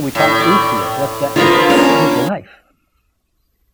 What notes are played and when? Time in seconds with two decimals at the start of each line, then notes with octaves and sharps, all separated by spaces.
0.15 A2
0.40 D5
1.36 D3 F3 F4 A#4 B4
1.70 A#3 C#4 D4 A#4